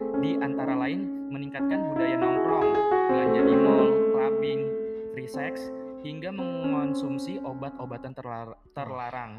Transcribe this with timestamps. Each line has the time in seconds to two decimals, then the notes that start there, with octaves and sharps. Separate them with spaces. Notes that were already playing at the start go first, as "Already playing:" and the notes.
Already playing: A3 C4 G#4
0.14 C#4
0.57 D#4
0.67 C#4
1.59 C#4
1.71 D#4
1.96 E4
2.21 F#4
2.35 G#4
2.48 G#4
2.62 G#4
2.75 G#4
2.91 F#4
3.09 C4
3.26 A3
3.39 C#4
3.45 A3
3.52 C4
3.64 G#3
3.78 A3
5.34 C4
6.38 C4
6.64 C#4